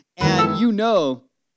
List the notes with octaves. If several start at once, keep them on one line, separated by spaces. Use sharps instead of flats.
F#2 D#3 G#3 B3 E4 B4
A4